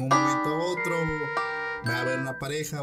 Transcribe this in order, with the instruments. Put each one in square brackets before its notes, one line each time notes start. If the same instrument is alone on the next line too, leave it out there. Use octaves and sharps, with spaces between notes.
[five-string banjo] D4 G4 G#4 [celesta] D#4 D6 [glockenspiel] B5 B6
[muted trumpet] A#4 [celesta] C7
[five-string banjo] G4
[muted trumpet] E4 [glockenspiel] G6